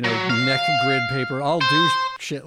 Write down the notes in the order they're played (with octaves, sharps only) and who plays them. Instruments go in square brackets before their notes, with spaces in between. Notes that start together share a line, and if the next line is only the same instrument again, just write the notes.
[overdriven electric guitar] F#3
F5
C5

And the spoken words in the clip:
know neck grid paper, I'll do shit